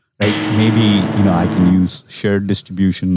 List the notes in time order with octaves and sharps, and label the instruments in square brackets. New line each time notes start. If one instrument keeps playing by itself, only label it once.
[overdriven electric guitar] A2 D#3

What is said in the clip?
right? Maybe, you know, I can use shared distribution.